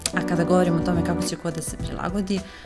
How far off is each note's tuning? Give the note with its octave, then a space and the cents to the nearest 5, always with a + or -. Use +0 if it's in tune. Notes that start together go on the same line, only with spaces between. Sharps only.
F#3 +0 B3 -45 D4 +0